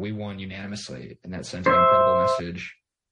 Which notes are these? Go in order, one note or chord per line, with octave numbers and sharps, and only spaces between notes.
C5 E5